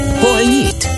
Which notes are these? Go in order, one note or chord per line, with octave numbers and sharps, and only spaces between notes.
G4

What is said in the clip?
Hol nyit?